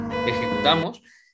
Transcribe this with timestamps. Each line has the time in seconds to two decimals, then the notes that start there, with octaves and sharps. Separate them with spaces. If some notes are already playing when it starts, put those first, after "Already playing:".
Already playing: G#1 G#2 A#3
0.11 A#3 B4
0.31 A#3
0.52 G#2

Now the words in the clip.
ejecutamos